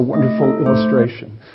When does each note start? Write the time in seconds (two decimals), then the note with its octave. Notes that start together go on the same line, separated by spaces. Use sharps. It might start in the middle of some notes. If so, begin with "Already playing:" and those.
0.13 A3 D#5
0.40 D#4 A4
0.66 A3 C5